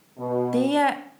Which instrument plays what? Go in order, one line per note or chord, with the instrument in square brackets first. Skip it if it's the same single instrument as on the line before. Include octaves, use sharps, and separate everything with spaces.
[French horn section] B2